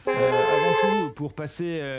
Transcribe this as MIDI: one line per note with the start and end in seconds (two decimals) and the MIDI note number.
0.07 0.29 60
0.07 0.93 68
0.07 0.93 72
0.32 1.06 69